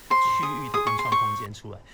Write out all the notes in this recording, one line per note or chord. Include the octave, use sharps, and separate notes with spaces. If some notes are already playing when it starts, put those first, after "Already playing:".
C5 C6
G#4 D#6
G#4 D#6
C#6
C6
C5
C#6